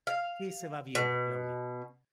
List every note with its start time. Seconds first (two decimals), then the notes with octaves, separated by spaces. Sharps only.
0.07 F5
0.95 B2